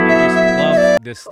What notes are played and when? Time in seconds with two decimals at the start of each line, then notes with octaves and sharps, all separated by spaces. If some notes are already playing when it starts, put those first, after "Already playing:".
Already playing: F#3 B3 E4 A4
0.09 E5
0.34 E5
0.72 E5
0.77 D5